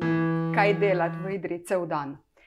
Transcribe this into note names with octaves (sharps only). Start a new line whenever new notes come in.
E3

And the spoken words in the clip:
kaj delati v Idriji cel dan.